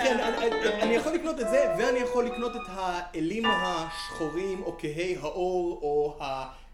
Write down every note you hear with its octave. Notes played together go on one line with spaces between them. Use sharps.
A4
A#4
A4
G#3
F3
F4 E5
B4
F#4 D#6
G#5 B5 D6 A6 F7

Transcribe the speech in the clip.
כן, אני- יכול לקנות את זה, ואני יכול לקנות את האלים השחורים, או כהי האור, או